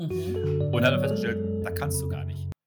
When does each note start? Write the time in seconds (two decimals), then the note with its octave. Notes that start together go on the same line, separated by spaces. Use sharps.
0.10 F#2 F#4
0.27 F#2
0.36 A4
0.44 D3
0.61 G#2 D5
0.73 D5
0.77 B3
0.86 C#5
0.94 F#3
1.04 G#4
1.10 G#3 A4
1.28 F#2
1.45 F#2
1.62 F2
1.79 F2
1.95 C#3
2.12 F#2